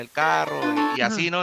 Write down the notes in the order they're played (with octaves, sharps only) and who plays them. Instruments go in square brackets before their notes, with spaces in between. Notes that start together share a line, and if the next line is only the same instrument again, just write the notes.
[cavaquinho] A#4
A#5
D5
[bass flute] D4 [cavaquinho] F4 B4 C5
[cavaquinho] A4 C#5 D5